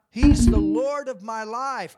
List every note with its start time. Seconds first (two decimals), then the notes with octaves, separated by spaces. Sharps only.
0.23 D4
0.31 G#3
0.39 A#3
0.47 F4
0.55 D#4